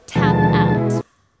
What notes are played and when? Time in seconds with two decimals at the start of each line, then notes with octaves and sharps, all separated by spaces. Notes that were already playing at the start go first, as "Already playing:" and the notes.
0.16 D#2 B2 D3 F3 G#3 A5
0.75 B2 G#3 E4